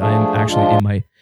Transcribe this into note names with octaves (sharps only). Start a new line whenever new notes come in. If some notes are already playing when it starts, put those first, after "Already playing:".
Already playing: F3 A3 D4 G#4
F3 G#3 D4 F4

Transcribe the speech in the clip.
I am actually in my